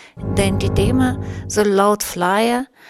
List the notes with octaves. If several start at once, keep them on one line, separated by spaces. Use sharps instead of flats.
G#1 F#2